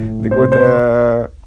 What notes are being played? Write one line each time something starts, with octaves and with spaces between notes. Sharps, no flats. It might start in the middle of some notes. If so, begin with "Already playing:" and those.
Already playing: A2
C3 C5
C5